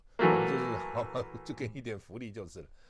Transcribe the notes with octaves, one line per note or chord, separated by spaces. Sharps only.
E3 F#3 A3 A#3